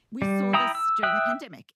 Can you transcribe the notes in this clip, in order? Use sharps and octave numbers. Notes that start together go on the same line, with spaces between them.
G3
E4 G5 A#5 D#6
E6
E5 G5 D#6 E6 F#6